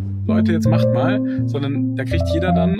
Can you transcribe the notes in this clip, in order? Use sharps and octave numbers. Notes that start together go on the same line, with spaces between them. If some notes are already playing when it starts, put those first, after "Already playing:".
Already playing: G2
A3
A#2 C5
D5
C5
C4
A#2
C4
F2 D5
E5
D5
F3 F5
E5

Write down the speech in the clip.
Leute, jetzt macht mal, sondern da kriegt jeder dann